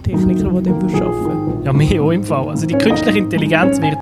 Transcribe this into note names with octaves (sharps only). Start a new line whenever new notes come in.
F#2 D#3 A#3 D#4
F#1
F#2 D#3 A#3 D#4
A#1 G#4
G#2 D#3
A#1
G#2 D#3
G#2
D#3 A#3
G#2
C#4 C#5
D#3 A#3
D#4 D#5
G#2
G#3 D#4
G#2 C#4 C#5
G#5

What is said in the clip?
Techniker, der dem würde arbeiten Ja, mir auch im Fall. Also die künstliche Intelligenz wird